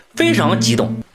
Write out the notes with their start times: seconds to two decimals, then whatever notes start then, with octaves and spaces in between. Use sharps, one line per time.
0.19 A#2 A3